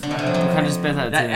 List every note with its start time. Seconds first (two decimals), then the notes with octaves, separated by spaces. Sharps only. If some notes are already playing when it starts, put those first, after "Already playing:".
0.03 D3
0.11 B2
0.19 C3
0.26 F#3
0.34 F2